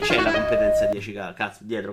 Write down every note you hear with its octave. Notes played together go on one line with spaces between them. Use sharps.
G#4
F4
F#4
E4
D#5